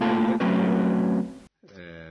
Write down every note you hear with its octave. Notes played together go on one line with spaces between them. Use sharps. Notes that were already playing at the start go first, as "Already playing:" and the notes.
A3 A#3 F4 A4 A5
F#3 A3 C4 C#4 F#4 B4